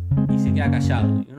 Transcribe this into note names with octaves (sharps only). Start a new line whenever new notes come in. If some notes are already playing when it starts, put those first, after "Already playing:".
Already playing: F2
C#3
G#3 C4
C#3 G#3 C4
F#2
C#3 A#3 C#4
F#2
G#2 G#3 C4